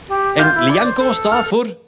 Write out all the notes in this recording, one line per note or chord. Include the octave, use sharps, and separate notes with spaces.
G4
F4 G6
E4
D5
C5
A4
F6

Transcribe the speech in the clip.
En Lianco staat voor...